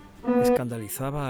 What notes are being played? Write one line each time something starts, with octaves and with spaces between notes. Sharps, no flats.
B3